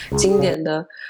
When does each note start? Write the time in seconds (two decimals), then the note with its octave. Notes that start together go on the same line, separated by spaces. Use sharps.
0.12 C#2 G#4
0.30 G#4
0.39 C#3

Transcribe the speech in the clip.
经典的，